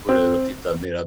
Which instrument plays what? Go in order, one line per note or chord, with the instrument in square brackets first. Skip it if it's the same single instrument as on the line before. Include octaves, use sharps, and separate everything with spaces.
[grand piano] C4